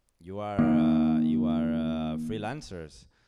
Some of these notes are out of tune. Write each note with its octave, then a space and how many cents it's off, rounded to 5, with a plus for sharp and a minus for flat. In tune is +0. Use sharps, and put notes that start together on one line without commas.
D#3 +0 A#3 +25